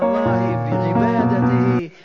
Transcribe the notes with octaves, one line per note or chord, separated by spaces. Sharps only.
A#3 C#5
A#2
A#2
F#3
A#3
B2
B2